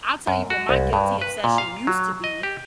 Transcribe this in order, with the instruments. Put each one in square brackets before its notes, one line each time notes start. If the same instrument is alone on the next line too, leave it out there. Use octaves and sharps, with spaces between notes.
[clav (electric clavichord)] F#2
F#4
C2
G2
B4
A#2
F5
F#3
D#5
G4